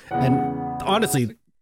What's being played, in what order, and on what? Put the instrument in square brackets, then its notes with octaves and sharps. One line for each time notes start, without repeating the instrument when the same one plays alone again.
[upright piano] E2 C#3 G#3 B3 F#5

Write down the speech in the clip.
And honestly,